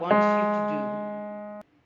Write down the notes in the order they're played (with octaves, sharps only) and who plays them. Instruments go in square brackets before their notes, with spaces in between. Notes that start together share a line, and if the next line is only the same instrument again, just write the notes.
[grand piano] G#3